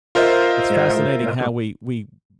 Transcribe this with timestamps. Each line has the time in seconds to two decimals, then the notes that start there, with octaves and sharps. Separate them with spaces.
0.15 F4 A#4 C5 D#5 E5